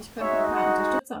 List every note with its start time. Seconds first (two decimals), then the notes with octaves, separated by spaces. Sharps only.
0.18 G#3 D#4 F#4 C#5 E5
0.52 D#5 F#5